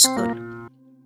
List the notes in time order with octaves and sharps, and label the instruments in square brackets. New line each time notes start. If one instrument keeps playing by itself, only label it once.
[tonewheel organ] C4
[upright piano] A#2 [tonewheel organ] A#3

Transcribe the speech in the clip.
skull.